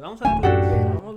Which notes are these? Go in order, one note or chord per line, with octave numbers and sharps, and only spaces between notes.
D1 E2 A3 C#4 G#5
A1 F#2 D4 F#4 G4 A4 F#5
A2